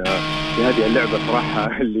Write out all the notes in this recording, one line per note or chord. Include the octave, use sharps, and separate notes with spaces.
D2 D#3